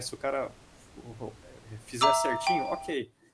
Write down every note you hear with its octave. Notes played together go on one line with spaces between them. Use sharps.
E5 A#5 D6 E6
G5